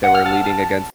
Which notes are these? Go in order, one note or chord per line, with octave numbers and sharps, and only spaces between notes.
F#5
F6
A5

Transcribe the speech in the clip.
they were leading against